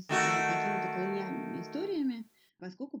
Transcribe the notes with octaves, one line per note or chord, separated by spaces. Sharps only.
D#3 A3 F#4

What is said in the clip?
с какими-то колониальными историями, поскольку